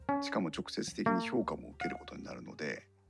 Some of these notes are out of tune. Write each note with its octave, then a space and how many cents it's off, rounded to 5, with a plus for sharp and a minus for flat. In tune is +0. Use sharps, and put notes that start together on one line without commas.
C#4 +25
A#3 -40
F5 +45